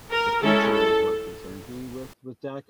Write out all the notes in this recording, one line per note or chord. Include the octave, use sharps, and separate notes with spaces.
A#4
G#3 C#4 E4 A4
A4